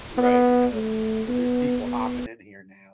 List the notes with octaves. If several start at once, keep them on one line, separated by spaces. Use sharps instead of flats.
B3
A3
B3
B3